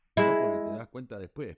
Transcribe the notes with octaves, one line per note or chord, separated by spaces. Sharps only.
G#3 E4